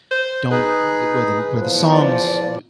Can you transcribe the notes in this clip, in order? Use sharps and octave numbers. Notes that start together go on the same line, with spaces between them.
C5
D#4 G#4 B4
E2 F3
D5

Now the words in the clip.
don't where the where the songs